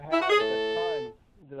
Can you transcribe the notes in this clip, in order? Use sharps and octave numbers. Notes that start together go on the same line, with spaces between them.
E4
F#4
G#4
A2 A4